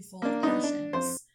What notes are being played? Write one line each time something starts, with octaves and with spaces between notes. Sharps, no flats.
A#3 D4
B3 D4 D#4
D4
F2 C5